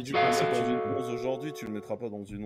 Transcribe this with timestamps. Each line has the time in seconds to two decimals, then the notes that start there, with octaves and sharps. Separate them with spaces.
0.14 F#4 A4 D#5 F5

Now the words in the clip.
du, tu peux le mettre dans une 11 aujourd'hui, tu le mettras pas dans une